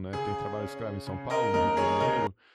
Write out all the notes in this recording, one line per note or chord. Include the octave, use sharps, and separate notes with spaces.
C#3 G#4
C#4
C#3
A#4 D#5
D#2 A#4 D#5
G#4 C#5
C#3 A#4 D#5